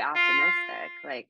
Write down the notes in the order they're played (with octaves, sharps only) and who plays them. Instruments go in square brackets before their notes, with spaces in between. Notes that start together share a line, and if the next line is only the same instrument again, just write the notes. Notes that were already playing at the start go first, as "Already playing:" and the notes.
[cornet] F4